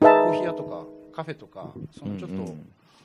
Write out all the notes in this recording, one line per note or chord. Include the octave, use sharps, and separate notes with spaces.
D#4 G#4 B4 E5 A5